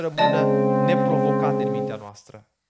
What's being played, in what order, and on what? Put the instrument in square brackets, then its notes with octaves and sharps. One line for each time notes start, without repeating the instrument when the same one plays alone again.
[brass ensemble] C#3 G#3 C4 [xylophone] D5 D#5 A5